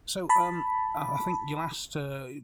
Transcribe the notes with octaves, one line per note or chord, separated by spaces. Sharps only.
A5 B5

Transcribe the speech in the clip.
So, um, I think your last uh,